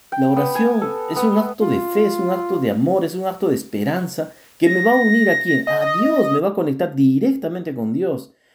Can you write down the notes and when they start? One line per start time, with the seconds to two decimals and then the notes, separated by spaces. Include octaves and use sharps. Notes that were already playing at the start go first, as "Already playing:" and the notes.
0.12 G5
0.36 B3
0.55 G#5
0.81 A4
1.16 B3
1.61 F4
4.66 A#6
5.67 D#5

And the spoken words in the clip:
la oración es un acto de fe, es un acto de amor, es un acto de esperanza que me va a unir a quién? A Dios, me va a conectar directamente con Dios.